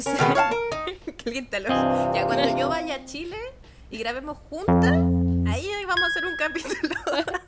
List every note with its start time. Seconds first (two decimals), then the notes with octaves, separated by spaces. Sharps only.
0.06 C#4 A#4
0.19 B2 D#3 G#3 B3
0.35 C#5 F5 F#5 A5
0.51 A#4
0.72 D#4
1.69 G2 C3 E3 C4 F4 D#5 G#5
4.68 F2
5.97 G#6